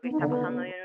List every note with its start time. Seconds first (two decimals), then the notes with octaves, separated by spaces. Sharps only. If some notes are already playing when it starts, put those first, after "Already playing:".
0.03 B3
0.12 D#4
0.21 D3
0.29 B3